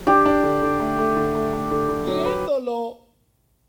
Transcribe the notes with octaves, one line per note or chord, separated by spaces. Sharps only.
D4 G4
D4
D3
D3
A3
A3
D3
A3
A3
D3
D3
F#3
B4